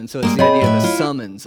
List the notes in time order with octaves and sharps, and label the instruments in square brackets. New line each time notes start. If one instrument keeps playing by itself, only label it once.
[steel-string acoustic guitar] G3 G#3 A#3
[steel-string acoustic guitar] C4 G#4 [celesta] C#5 D#5 B5
[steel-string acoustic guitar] A2 B4 E5
E4 F4